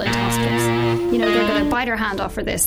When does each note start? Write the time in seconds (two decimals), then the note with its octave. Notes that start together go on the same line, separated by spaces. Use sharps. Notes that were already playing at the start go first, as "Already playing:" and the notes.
0.06 A#2
0.36 A#3
0.53 F4
1.23 G#3 D#5
1.49 D4